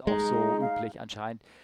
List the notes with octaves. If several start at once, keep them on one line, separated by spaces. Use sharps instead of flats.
G#3 D#4
F5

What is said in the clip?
auch so üblich anscheinend.